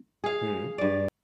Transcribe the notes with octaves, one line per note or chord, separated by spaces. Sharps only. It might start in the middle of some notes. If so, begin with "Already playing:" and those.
G#4 F5
G2 D5